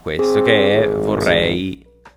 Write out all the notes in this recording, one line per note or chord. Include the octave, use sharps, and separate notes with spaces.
C4 G#4
G#1